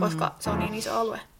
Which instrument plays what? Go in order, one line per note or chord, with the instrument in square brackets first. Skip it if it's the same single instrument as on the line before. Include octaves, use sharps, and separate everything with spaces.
[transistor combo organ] E2 C#3 F3 A3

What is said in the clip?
koska se on niin iso alue.